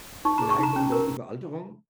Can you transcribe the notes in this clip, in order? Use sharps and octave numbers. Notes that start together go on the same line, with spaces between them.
D#4 C#6
G#4 A#5
C#6
D#4 A#5
C#4
A#4